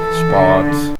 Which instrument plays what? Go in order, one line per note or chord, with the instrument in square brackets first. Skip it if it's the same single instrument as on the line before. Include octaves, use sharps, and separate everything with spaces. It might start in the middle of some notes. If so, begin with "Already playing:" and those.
Already playing: [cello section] E3 [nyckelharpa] A4
[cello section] D3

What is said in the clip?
Sport,